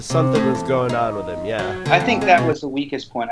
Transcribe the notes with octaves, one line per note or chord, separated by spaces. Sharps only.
C3
A2
E2
D#4
F#3
D3
F2
G#3
B2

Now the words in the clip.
Something was going on with him. Yeah. I think that was the weakest point.